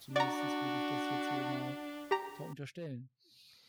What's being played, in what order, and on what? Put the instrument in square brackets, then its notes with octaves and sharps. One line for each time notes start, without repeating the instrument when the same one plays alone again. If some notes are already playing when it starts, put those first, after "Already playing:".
[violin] D4 [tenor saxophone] F#4 [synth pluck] D5 A#5
[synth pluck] G4 A#5